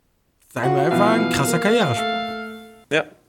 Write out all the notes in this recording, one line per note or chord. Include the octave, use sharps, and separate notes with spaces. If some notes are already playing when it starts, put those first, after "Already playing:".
F4 F#4 F#5
B2 E3 F3 F5
A#3
A3 A4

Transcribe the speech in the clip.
sagen wir einfach, ein krasser Karrieresprung. Ja.